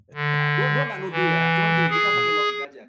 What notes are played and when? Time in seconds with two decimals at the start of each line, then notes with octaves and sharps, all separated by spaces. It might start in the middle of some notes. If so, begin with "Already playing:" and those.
0.14 D3
1.12 E3
1.90 G#4